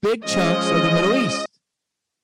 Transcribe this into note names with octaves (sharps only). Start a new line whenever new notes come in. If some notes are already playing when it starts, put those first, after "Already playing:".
F3 G#3 C#4 D#5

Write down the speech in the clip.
big chunks of the Middle East?